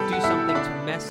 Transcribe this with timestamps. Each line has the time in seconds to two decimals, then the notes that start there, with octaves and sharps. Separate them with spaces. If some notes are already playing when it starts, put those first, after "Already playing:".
Already playing: G3 B3 G4 A4 A5 B5
0.13 F#5
0.24 B2 E4 E5
0.49 E5
0.55 D3 D4 D5
0.87 A3